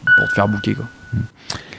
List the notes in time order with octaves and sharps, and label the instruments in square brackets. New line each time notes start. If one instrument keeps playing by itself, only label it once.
[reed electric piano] F#6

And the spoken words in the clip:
pour te faire booker. Quoi. Hmm.